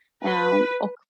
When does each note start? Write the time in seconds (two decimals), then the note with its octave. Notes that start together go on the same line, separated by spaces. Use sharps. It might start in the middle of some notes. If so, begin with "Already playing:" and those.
0.23 B4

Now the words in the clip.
eh, och